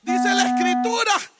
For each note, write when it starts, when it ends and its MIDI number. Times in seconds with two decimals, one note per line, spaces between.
0.08 0.93 59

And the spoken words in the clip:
dice la escritura,